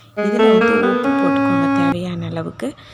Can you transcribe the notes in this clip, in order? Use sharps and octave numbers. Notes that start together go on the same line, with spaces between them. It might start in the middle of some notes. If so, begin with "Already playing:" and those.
G#3
A3
A#3
B3
C#4